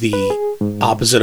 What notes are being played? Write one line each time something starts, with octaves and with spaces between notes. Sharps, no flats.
B4
G#4
G#2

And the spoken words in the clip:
the opposite